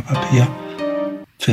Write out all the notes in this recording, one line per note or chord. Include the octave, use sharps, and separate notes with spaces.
F3 G3 D#4 D5 D#5
D4 D5 D#5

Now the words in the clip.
Papier für